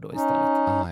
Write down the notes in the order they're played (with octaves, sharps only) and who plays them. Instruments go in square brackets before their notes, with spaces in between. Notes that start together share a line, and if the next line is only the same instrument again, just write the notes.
[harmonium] C#4 D#4